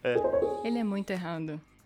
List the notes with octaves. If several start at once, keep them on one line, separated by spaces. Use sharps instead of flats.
G#4
C5
C#5
G#4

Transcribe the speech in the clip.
É. ele é muito errado.